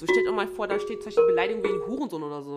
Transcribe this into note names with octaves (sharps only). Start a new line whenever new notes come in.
F#4
G#4
A#4
G#4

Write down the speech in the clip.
So stellt euch mal vor, da steht zum Beispiel Beleidigung wie ein Hurensohn oder so